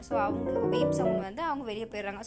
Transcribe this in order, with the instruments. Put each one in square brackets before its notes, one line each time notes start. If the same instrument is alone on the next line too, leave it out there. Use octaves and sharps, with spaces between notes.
[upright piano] F#2 C#5
F#2
F#3 C5
A#4
D#3 F#4
B4
F#2 D5
F#3
E5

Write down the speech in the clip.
ஸோ அவங்களுக்கு பீப் சவுண்ட் வந்து அவங்க வெளியே போயிடுறாங்க.